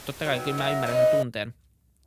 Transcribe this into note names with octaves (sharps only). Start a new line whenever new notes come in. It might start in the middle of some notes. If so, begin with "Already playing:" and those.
D#3 F#3 B4
F#3 E4 A#4
D#4 B4 C#5 D#5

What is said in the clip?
Totta kai kyllä mä ymmärrän sen tunteen–